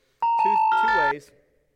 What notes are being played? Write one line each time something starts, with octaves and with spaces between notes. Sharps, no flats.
A#5
A5
A5
F6
A6